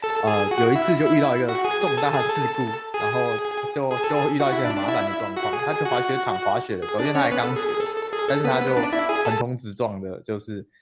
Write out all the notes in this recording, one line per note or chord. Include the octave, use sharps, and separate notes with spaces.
A4 A5
G#4 G#5
F#4 F#5
E4 E5
E4 E5
F#4 F#5
G#4 G#5
G#4 G#5
A4 A5
G#4 G#5
A4 A5
G#4 G#5
G#4 G#5
A4 A5
G#4 G#5
F#4 F#5
E4 E5
D4 D5
D4 D5
E4 E5
F#4 F#5
G#4 G#5
G#4 G#5
F#4 F#5
G#4
D4 D5
C#4 C#5
B3 B4
A4
G#4
G#4
A4
A4
G#4
A4
B3 B4
B3 B4
D4 D5
E4 E5
G#4 G#5
A4 A5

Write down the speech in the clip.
呃，有一次就遇到一个重大事故，然后他就就遇到一些很麻烦的状况。他去滑雪场滑雪的时候，因为他还刚学，但是他就横冲直撞的，就是